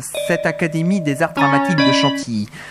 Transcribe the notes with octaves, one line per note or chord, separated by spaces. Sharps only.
D5 D#5
C#4 G#5 A#5 A6
C#4 D5 D#5 B5